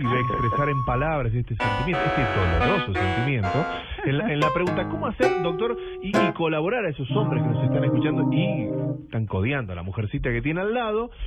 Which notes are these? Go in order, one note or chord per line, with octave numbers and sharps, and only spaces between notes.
C#6
B3 C4 D4
G#2 C#3 F#3 B3 E4
B2 B3
E3 F#3 F#4
F2 B2 A#3 F5
C5
G#2 D#3
F#4 G4 F#5
G#3 E4 F4 C5 F5
C3 D#3 C4 D4 D#4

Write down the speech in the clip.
Y voy a expresar en palabras este sentimiento, este doloroso sentimiento, en la, en la pregunta, ¿cómo hacer, doctor, y, y colaborar a esos hombres que nos están escuchando y están codeando a la mujercita que tiene al lado,